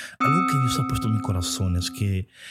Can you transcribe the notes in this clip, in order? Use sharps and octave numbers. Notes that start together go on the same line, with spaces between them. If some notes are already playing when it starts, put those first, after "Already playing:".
C4 D#6 E6 C#7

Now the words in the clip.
Algo que Dios ha puesto en mi corazón es que